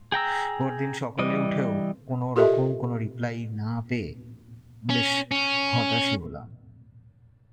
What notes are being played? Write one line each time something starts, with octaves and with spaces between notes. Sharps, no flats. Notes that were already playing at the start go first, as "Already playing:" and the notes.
G#4 G5 A#5 E6
E3 G3 D#5
F4 G4 A4 A#4 D#5 E5
C#4
C#4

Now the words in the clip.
পরদিন সকালে উঠেও কোনো রকম কোনো রিপ্লাই না পেয়ে বেশ হতাশই হলাম।